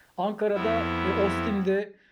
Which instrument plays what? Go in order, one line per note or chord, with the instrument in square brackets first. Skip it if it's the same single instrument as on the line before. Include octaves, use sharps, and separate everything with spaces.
[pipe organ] F2 B3 E4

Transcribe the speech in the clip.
Ankara'da e, Ostim'de